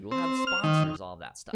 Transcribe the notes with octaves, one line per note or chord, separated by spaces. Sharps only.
C4
F6
D#3